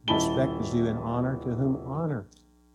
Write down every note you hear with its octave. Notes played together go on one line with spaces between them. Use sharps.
D#1 E4 D#5 A5 B5 G7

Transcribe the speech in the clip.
respect is due, and honor to whom honor